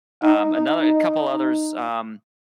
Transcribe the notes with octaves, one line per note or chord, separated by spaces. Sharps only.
D#4
D#4
D#4